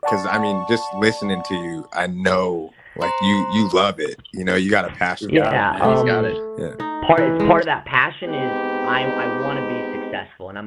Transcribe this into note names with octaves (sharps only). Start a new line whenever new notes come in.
D5 F#5 A5 C#6
C5 A#5 C6
A3
D#4
E3
G#3
G#3 B3 C4 D#4 G4